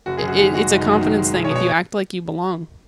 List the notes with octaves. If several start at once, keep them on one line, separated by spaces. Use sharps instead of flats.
F#1 F#4
G#4
F#2
F#4
D#3 G#4
G#3 F#4
F#1 D#4
D#4
F#2
F#4
D#3
G#3
B1 G#4
C#5
B2
C#5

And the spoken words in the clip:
it, it's a confidence thing. If you act like you belong,